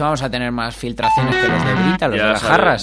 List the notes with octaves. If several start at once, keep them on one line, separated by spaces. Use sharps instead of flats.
A5
C3
F#4
E2
C3
F#3